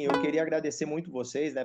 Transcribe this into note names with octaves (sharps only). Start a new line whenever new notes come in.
C#4 B4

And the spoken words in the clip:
eu queria agradecer muito vocês, né,